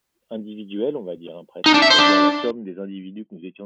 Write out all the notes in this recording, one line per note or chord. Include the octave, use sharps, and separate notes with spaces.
D#4
D4
E5
C5
D4